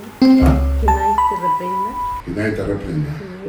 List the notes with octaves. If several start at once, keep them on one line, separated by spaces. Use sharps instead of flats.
C4
C#2
A5
B5